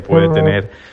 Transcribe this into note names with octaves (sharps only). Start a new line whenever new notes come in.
E3
D#3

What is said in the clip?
puede tener